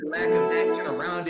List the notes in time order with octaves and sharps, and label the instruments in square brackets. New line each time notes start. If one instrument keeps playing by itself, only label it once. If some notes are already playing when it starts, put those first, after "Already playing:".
[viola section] F#3 B3 E4 A4